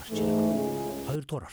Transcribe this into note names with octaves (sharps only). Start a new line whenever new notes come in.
G#2 E3 A3
C#2 C#3 G#3